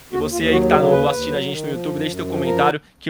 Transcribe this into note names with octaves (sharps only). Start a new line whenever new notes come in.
D#2 F#4
D#2 F4
F#3 F#4
C#3 G#4
D#2 B4
D#2
F#3
D#3
F3
F#2
F#2
F3
F#2 A#4